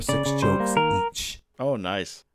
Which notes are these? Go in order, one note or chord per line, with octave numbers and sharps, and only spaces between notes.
C#3 D5
C#3
G3 C5
A#3
D#3 A#4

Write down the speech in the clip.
six jokes each. Oh, nice.